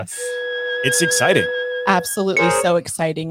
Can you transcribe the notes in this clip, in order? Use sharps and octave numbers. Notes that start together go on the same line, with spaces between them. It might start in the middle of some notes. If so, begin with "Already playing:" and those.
B4 G#6
G#4 A#4 C5 C#5 C#7